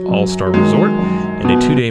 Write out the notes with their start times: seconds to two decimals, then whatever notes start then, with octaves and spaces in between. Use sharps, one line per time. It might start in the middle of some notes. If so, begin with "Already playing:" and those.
Already playing: F#3
0.08 F#2
0.47 F#3
0.54 D#3 G#3
0.99 F#2
1.44 B2 B3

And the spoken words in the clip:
All Star Resort and a two day